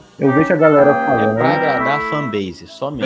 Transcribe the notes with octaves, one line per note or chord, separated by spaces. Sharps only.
C#4 D#4 G4
A4
C#2 E3 A#3 G#4 G5
B2 G3 C4 E4 G4 A#4
A3 E4